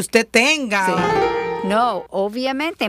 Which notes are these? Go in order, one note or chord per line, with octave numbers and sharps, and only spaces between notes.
F3
G#4
A4
G4
A#4